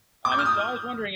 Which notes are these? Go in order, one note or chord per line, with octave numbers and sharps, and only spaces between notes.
D6
G6
F6
D#6